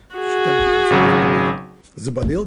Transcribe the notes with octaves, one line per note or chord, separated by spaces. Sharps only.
F#4 G#4
G#1 C#3 F#3